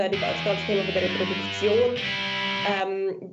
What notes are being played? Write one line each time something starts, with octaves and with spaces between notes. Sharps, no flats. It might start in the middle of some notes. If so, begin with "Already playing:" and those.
E2
G2
G3 E4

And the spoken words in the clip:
auch das ganze Thema von der Reproduktion ähm,